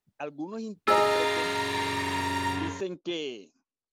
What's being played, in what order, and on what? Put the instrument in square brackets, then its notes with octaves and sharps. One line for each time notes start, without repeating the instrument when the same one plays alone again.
[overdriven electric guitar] F#2 F4 [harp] G#4 D#5 [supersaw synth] A#5 [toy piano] E6